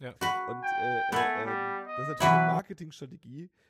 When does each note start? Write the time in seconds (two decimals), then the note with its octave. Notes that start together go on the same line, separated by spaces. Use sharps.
0.21 F#4 B4
0.63 G5
1.12 A3 B3 G#5
1.45 G3
1.87 D#5
2.20 E3 F#3 E4 B4